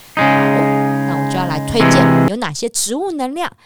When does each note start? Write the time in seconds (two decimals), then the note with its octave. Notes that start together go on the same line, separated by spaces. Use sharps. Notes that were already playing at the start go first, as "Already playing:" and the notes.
0.17 C#3 G#3 D#4
1.80 C3 E3 G#3